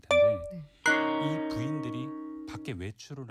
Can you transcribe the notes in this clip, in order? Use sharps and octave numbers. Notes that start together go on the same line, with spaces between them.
D5
C#4 D#4 A#4 F#6 C7